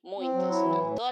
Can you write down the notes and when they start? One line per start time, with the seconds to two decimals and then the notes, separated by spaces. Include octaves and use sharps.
0.19 C4
0.34 F#3
0.49 E4
0.63 E3
0.78 A2